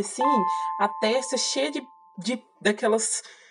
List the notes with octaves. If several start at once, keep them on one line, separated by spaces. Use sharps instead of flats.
A5 C6